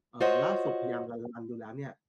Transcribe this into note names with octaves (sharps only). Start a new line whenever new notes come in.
F4 F#4 C5 C#5 D#5 F#5